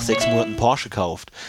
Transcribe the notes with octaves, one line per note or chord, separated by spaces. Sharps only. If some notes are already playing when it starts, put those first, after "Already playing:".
Already playing: A#2
C#5
E4 E5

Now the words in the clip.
sechs Monaten Porsche kauft.